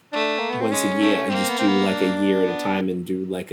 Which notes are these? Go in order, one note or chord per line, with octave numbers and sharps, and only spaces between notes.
A3 D4
A#3
B3
C4
G#3 C#4
A3
A#3 C4
B3
C4
B3
D4
B3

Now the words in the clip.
once a year and just do like a year at a time and do like